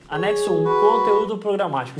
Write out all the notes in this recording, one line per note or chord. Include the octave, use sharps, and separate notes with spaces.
G#4 C#5
F#4 B4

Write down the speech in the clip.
Anexo 1, conteúdo programático.